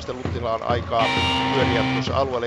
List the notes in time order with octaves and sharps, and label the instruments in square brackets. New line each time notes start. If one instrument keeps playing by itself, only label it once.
[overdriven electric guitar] C3 A#4